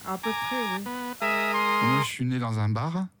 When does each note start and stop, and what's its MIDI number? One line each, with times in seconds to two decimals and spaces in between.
0.23 0.77 80
0.23 0.77 82
0.23 0.77 86
0.86 1.13 59
1.22 2.02 56
1.22 2.02 70
1.22 1.52 76
1.22 2.02 87
1.54 2.04 84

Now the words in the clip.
à peu près, oui. Moi, je suis né dans un bar.